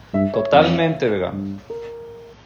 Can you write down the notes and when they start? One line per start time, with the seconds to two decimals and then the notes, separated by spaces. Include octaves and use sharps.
0.14 G2 E5
0.34 C#5
0.53 F2 F5
0.72 E5
1.31 G2
1.70 A#4